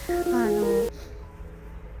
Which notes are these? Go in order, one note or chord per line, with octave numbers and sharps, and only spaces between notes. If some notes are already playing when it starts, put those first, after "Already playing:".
F4
F4
G#4
A#4